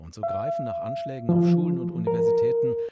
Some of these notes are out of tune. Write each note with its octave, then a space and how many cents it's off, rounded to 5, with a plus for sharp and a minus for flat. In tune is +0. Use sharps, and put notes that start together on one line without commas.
E5 +40
F3 -15
A#4 -5